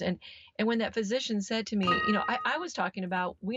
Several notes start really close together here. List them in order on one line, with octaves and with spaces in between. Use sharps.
F7 D#6 A#6